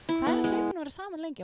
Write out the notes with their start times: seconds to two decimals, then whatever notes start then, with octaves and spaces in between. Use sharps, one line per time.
0.09 E4
0.27 B3
0.44 G#3